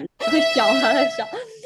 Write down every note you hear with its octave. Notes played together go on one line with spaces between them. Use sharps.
E5